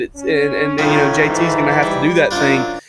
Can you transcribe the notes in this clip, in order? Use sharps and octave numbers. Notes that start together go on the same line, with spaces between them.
C#4
A2 D#3 F3
G#2 E3
G3
F#2 D4 F4 C5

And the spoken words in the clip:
It's, and, and, and, you know, JT's going to have to do that thing